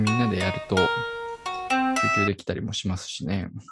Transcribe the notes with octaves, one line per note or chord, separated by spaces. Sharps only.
F#4
D#4
A#4
F#4
C4
E5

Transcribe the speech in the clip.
みんなでやると、集中できたりもしますしね。